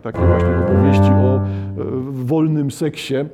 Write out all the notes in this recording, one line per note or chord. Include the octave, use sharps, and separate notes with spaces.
F2
G2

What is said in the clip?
takie właśnie opowieści o e, wolnym seksie.